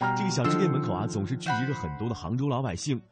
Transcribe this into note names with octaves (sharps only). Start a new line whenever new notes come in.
B2 G3 G5 A#5 F6
D3 D#3 F3 A4 C6 E6
C5 F#5 B5